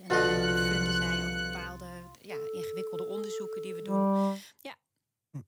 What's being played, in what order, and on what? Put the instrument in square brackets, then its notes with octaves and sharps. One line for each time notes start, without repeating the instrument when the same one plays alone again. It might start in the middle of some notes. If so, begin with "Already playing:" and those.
[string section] C2 F#6 C#7 [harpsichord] B2 D3 D#5 [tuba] F3 [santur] F4
[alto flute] A4
[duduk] G3